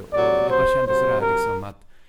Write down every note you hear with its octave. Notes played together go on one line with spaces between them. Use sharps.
C3 F#3 D5
C5
C3 F#3 C5
A#4